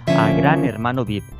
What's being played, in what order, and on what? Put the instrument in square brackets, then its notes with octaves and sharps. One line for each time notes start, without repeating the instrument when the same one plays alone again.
[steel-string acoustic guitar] D3 F3 A#3 C#4 E5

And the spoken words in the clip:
a Gran Hermano VIP,